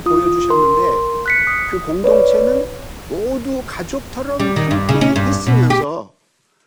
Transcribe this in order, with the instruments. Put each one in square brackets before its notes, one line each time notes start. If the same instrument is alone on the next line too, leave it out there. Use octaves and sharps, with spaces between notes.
[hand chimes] F4 D#6
A#4 C6
F#6 B6 C#7
D#6
B4 C#5 D5
[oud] G3
D#3
G2
C#3
C#4
G2
B2
G4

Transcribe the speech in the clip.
보여주셨는데 그 공동체는 모두 가족처럼 함께 있으면서